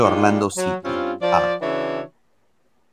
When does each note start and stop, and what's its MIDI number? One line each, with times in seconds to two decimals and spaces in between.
0.03 0.40 55
0.03 0.40 56
0.03 0.40 58
0.03 0.40 62
0.03 0.40 63
0.03 0.40 65
0.56 0.75 54
0.83 1.13 43
0.83 1.13 55
0.83 1.13 60
0.83 1.13 61
0.83 1.13 65
1.21 1.54 53
1.21 1.54 74
1.61 2.01 49
1.61 2.01 52
1.61 2.01 62
1.61 2.01 66
1.61 2.01 73
1.61 2.01 76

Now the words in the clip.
Orlando City A.